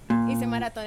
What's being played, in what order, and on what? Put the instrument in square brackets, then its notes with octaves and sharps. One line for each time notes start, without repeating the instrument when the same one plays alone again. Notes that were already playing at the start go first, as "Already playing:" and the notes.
[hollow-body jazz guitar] A#2